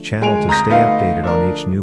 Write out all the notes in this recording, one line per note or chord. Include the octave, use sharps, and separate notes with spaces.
G#3 G#5 D7 F7
A#5 D#6 G6 A#6
A3 B3 D#4 F4 F5
D4 A#4